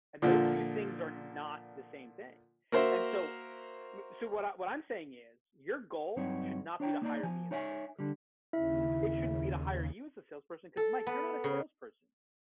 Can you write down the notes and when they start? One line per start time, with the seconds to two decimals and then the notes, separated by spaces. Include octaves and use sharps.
0.22 A#2 D3 F3
2.72 A#3 F#4 A#4 C5 E5
6.16 G2 F#3 C4 D#4 C#5
6.80 D4 C#5 G5 A#5
7.02 A#3 D#4 D5 A#5
7.23 F3 G#5
7.51 D#4 C#5 E5 G#5
7.99 D3 G3
8.53 D#2 C#3 E4 E5
10.77 A4
11.07 B3
11.44 C#3